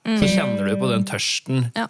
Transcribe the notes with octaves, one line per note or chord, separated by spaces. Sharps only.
G3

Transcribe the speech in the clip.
så kjenner du på den tørsten Ja.